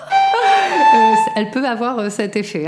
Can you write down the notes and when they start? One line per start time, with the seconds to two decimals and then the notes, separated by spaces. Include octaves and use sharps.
0.11 G5
0.42 G5
0.72 A5